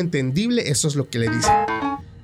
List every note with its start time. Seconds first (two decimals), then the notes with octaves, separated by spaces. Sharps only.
1.27 D#4
1.43 G#3 A#3 A4 G#5
1.68 A2
1.82 C#4 G#5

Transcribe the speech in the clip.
entendible, eso es lo que le dicen.